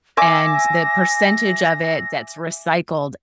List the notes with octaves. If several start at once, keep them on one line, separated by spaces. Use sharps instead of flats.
E5 G#5 D6 A#6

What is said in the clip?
and the percentage of it that's recycled.